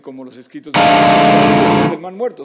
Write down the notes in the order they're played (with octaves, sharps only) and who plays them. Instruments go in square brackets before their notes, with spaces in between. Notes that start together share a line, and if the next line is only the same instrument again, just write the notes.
[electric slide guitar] D3 F3 G#3 A3 D#4 F4